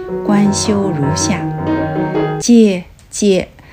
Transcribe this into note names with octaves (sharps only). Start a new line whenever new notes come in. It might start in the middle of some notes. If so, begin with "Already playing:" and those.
Already playing: F#4
F#3
D#3
F#2
G#1
D#3
F#2
D#3
D#3
F#2
D#4
D#3 C#4
F#3 D#4
D#3 G#4